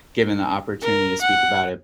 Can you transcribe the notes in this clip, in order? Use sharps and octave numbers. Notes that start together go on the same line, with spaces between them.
A#4
F#5